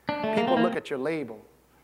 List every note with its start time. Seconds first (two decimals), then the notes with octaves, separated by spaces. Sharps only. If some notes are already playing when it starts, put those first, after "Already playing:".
0.09 D4
0.24 A3
0.38 A#3
0.48 C4
0.57 A#3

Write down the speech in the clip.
people look at your label,